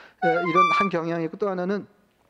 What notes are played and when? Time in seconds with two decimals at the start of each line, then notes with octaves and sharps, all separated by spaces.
0.23 F#5
0.33 F5
0.44 C6
0.55 D6